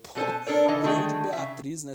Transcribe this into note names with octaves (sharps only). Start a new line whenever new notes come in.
B2 G3 A4 C5 G#5
D4 A4 A#4 C#5
E3 D#4 A4 D#5
D3 D#3 A3 F#4 G#4 G5
C#3 E5